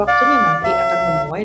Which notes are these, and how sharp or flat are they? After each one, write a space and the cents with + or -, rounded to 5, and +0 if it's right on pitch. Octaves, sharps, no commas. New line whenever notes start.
D5 -5 F5 +40
F#3 -30 E5 +35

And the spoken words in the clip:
waktunya nanti akan menuai